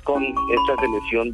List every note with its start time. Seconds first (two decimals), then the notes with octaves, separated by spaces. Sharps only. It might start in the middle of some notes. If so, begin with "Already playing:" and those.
0.15 C#4 E4 G4
0.37 C#6
0.57 B5
0.78 A5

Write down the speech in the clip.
con esta selección